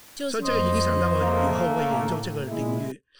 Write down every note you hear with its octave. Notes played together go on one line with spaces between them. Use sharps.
F2 C5 D#5
C#3 A3 A#3
A2
A#2 G#3 E4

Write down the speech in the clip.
所以这个影响到我以后会研究这个领域，